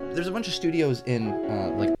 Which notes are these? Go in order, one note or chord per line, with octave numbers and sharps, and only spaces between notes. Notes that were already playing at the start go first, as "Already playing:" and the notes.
Already playing: C#4 F#4
F#4
E4 G#4
C#4 F#4
B3 E4
B3 E4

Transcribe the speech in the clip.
there's a bunch of studios in uh, like